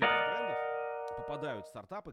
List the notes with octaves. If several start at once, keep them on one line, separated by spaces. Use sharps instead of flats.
A#4 D5 D#5 F5 F#5